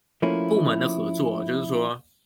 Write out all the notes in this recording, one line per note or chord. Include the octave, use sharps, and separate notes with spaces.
F3 A3 A#3 C#4 E4